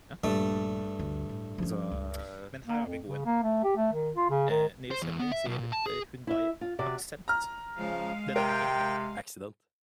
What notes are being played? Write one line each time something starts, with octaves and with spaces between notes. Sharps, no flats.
A#1 G2 A3
D2
A2
F3 C#4
C#2
A#3
F2
C#3
A#3
A3
G4
A3
D#3
F4
C#3
D#3
C5
E2
B3
E5
B1
A#2
A5
G#4
E4 E5
F4
C3 F#4 D5
A#5 F6
C#3 F3 G#3 F5
C3 A#4 G5